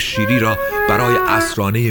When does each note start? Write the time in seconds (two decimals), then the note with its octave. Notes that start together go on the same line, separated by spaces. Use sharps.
0.14 C5
0.28 C#5
0.42 C#5
0.56 C#5
0.70 G#4
0.99 F#4
1.27 E4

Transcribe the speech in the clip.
شیری را برای اسرانه